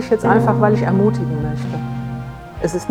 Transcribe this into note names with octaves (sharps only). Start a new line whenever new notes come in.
C3 A#3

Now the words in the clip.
ich jetzt einfach, weil ich ermutigen möchte. Es ist